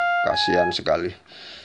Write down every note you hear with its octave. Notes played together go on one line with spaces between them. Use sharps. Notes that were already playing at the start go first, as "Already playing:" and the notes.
Already playing: F5
G#5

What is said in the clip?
Kasihan sekali.